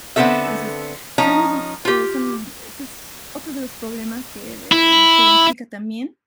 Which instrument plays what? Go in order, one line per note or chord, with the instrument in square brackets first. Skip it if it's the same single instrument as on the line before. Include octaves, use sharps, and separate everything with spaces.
[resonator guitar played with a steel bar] D3 B3 C4 F4 A4 E5
F3 C#4 D#4 A#5
F4 G4
[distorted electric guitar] E4